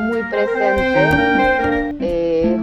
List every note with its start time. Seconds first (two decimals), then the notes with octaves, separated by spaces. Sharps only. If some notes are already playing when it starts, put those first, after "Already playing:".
Already playing: F5
0.11 A#3 A#4
0.32 C4 C5
0.46 A#4
0.54 C4 C5 G5
0.74 C4 C5
0.95 D#3 D#4
1.17 A#3 A#4
1.38 C4 C5
1.58 A#3 A#4
1.71 A#4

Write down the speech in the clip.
muy presente eh,